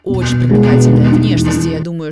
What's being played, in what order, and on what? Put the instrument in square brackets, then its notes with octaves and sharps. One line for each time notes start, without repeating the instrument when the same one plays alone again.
[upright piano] B2
B2
G#3
B2
D#3
D#4
E3
E3